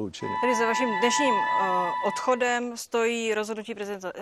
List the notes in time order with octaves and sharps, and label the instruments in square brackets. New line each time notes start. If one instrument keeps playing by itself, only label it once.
[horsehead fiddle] A5 B5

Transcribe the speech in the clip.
učinit. Tedy za vaším dnešním uh, odchodem stojí rozhodnutí prezidenta.